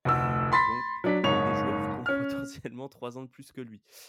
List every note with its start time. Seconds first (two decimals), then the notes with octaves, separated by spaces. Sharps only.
0.05 F1 D2 E6
0.52 B5 C6 A6 B6
1.04 F#3 D4 B6
1.24 F#1 G#2 D#4 C#5 F7
2.06 C#4 F6